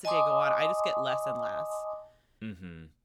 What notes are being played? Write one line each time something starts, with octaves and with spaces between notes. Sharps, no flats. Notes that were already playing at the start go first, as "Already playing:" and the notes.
D#5 G#5 A5 C6 D6 D#6